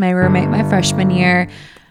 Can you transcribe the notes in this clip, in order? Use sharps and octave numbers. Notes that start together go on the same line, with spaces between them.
G2 D3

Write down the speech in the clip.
my roommate my freshman year.